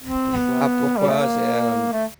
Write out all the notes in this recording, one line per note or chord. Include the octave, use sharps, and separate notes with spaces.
C4
B3
G3
A3
A#3
A3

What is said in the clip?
Pourquoi? Ah, pourquoi? C'est